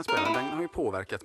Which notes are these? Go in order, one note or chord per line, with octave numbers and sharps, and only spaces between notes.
A#4
D#4
E4
G4